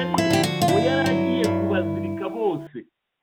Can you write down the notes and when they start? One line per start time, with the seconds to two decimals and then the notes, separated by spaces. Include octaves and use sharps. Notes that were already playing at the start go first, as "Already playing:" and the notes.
Already playing: F2 F3
0.18 E4
0.30 D3 G4
0.43 F#4
0.62 F4
0.68 G2 E4
1.06 F#3
1.44 G2